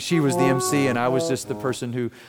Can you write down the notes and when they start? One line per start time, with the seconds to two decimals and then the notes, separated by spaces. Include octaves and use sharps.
0.12 F#4
0.24 F3
0.38 F#4
0.63 G#2
1.01 E3
1.40 G#2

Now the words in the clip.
She was the MC, and I was just the person who